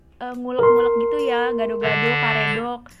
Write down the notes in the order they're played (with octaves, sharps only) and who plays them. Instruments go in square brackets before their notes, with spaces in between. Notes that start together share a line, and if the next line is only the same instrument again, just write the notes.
[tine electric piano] A#4 C6
[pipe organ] D3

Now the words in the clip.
uh, ngulek-ngulek gitu ya, gado-gado, karedok.